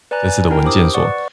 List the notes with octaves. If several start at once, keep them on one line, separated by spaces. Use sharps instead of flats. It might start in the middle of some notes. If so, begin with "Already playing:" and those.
B4 D5 G#5 A#5 F#6
G#5
D4 E4 A#4 G5 A#5
G4 C5 D6 D#6
B4 D5 F#5 C#6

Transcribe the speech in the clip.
这次的文件所